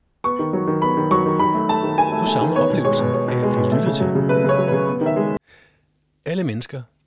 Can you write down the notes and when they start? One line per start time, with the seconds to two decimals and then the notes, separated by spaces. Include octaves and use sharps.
0.24 B3 C#6
0.39 D#3
0.53 F#3
0.67 D#3
0.82 B3 B5
0.97 D#3
1.11 F#3 C#6
1.26 D#3
1.39 D#3 B5
1.54 A3
1.69 A3 A5
1.83 D#3
1.98 D#3 G#5
2.12 A3
2.27 A3
2.41 D#3
2.55 B3 C#5
2.70 B2
2.84 G#3 C#5
2.99 B2
3.13 B3 C#5
3.28 B2
3.43 G#3
3.57 B2
3.72 A3
3.86 C#3
4.00 F#3
4.15 C#3
4.29 A3 B4
4.44 C#3 C#5
4.58 F#3
4.68 B4
4.72 C#3
4.87 B3
5.01 D#3
5.06 E5
5.16 G#3